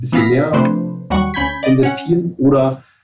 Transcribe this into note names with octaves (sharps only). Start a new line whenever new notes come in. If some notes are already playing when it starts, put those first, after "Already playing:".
E3 B3 E4 F5 A#6 B6
C3 F3 A3 D4 B4 C5
D#2 F#3 G3 F#5 C#6
D2 C#4 B5 G6 G#6 B6
D5 D#5
C#4 F#5